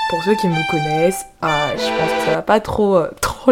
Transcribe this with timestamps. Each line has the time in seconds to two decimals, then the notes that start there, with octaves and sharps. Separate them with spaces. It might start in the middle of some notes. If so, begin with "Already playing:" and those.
Already playing: A5
0.52 G5
1.47 D5
1.77 A3 E4 G4 B4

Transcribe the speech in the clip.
Pour ceux qui me connaissent, ah, je pense que ça va pas trop, euh, trop